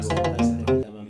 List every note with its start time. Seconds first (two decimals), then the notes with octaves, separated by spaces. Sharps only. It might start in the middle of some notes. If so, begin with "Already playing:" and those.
Already playing: F2 D3 A3
0.10 E3
0.17 F3
0.25 E3
0.39 A#2
0.68 C3